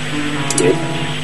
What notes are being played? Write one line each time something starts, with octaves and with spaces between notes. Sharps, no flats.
D3
C#3
C#3 E3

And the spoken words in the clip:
de-